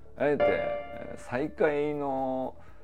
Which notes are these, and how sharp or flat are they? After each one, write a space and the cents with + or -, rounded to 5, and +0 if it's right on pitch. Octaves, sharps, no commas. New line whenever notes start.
D5 -5 F5 +0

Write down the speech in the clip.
あえて再開の